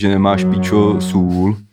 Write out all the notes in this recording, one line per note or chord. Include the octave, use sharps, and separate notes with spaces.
F#2 F#3